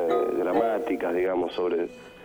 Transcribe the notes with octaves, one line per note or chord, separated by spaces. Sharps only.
E4 F#4 F5 D#6
E4 A#4 D5 F5